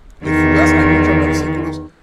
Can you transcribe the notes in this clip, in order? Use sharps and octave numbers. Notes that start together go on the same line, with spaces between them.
E2 D#3